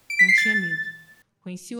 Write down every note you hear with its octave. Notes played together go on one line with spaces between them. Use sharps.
D7
B6
C7
A6